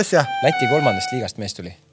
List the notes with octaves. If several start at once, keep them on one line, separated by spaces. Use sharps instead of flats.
G5
F#5
F#5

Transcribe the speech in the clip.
asja? Läti kolmandast liigast mees tuli.